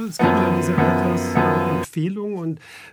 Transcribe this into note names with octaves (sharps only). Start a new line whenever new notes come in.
F#2 F3 B3
F#2 F3 B3
F#2 F3 B3